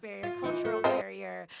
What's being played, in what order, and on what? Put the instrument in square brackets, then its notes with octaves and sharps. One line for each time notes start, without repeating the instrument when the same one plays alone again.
[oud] F4
E3 D#4
A3
[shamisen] F3 G#3 C4 [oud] C5 D#5 F5